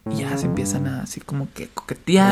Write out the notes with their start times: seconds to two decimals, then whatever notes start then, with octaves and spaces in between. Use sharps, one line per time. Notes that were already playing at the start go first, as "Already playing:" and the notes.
0.06 A2
0.18 C#3
0.30 C#3
0.42 F2
0.54 G2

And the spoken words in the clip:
Y ya se empiezan a así como que coquetear.